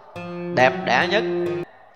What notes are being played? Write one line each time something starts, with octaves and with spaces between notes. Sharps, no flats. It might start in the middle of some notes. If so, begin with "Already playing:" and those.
F3
F#3
F3
D#3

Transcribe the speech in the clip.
đẹp đẽ nhất.